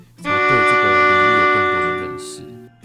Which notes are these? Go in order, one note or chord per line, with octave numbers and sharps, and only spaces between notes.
D4 F#4